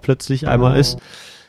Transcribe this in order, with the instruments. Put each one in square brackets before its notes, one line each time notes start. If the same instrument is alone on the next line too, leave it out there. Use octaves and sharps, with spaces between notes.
[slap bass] F1 [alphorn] B2